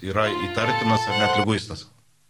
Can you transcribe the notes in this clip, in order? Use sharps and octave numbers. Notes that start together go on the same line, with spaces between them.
F4
A4 A5
C5 F#5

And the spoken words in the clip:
yra įtartinas ar net lyguistas?